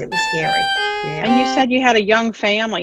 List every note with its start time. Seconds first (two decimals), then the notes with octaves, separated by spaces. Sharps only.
0.12 A5 A6
0.43 G5 G6
0.79 G#4
1.26 C4 G4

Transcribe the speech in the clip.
It was scary. Yeah. And you said you had a young family.